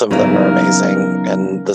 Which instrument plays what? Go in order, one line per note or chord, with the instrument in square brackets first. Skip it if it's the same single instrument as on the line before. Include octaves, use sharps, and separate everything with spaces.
[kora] C#3 E3 A#3 [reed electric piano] F#3 B3 D#4 [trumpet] A#4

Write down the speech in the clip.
of them are amazing. And The